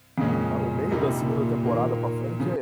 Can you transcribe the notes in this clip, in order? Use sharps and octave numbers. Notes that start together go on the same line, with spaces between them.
F2 A#2 C#3 G#3 C#4
C2 C3 G3 A#3 D#4
D#2 D#3 A#3
C#3 F3